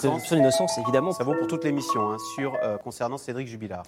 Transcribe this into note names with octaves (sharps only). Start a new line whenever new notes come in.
F#5
E5
G#5
A5
C#6
E4 B4
B5
C#6
B5
F#5
D#5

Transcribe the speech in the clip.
Présomption d'innocence, évidemment. Ça vaut pour toute l'émission hein, sur concernant Cédric Jubilard.